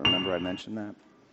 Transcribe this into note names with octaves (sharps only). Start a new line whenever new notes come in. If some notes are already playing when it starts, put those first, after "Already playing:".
F7